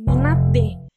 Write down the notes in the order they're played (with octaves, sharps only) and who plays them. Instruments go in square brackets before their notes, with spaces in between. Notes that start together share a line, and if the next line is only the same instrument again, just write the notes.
[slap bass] F1